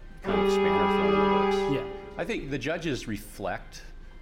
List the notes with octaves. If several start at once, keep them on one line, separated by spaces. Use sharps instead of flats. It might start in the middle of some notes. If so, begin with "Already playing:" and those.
G3 G#4